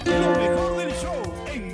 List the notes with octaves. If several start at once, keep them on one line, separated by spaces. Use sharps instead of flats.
F3 D4 F4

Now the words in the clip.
Lo mejor del show en